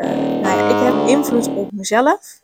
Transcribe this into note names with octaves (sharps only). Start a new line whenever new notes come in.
D#1
G#2
D2
D#1